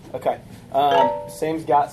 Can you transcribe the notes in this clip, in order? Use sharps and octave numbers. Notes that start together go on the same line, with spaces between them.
B4 D5 A5 A#5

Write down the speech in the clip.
Okay. Um, Sam's got